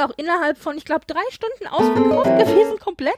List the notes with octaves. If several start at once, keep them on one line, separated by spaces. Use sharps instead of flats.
A3 B3 A4 A#4
C4 G#4 A4
C#5 D#5
E3 F#3 A#3 C4 E4 G4
A#3 C#4 A4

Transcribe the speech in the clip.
auch innerhalb von, ich glaube, drei Stunden ausverkauft gewesen, komplett.